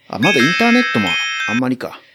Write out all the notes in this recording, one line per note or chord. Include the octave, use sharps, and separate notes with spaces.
G#6 C#7 D#7 E7 G7
E6 G6 G#6 A#6 C7
G#6
D#7 G7
G6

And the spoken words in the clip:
あ、まだインターネットもあんまりか。